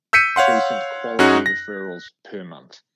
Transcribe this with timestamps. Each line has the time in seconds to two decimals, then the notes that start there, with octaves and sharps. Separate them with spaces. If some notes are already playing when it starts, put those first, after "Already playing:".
0.13 E6 G6 B6 C#7 D#7
0.36 C#5 F5 F#5 C6
1.19 F#2 C#4 D#4 F#4 G#4 F#6
1.46 A#6